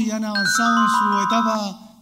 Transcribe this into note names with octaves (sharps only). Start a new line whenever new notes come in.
G6
F#6
E6
D#6
C6
B5
B5
E6